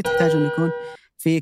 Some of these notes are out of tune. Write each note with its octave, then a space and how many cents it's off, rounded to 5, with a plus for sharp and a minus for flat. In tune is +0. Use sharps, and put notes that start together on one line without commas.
B4 -45 G5 +0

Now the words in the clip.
تحتاج إنه يكون في